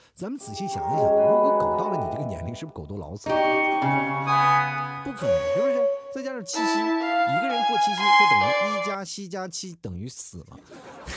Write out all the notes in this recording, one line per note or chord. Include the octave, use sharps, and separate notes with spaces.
G4
G4 A#4 C5 C#5
F#3 G#3 C#4 G#4
B3 B4 C5 B5
D4 D#4
G4 A4 D#5 E5
D#4 G4 C#6
C#3
B3 G#5 D#6
C#5
E4 A5
F5
G#5
G#5 C6
D5